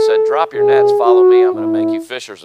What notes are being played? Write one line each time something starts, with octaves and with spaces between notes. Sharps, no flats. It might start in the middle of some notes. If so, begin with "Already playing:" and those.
Already playing: A4
B2 G#4
F#4
A2 E4